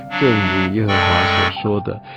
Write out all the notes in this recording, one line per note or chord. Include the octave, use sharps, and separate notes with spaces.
F#3 D4
F#2 G#3 A4 D5 G5 C#6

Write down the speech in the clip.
正如耶和华所说的。